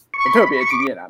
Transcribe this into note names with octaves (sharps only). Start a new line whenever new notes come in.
C#6
B5
C#6
D6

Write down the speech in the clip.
很特别的经验啊。